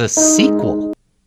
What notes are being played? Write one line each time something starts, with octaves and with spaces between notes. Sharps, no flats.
D#4
G#3
D#4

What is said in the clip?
a sequel.